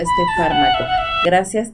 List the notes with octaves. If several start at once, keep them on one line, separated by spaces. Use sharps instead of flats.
B5
A5
F#5
E5
F#5
E5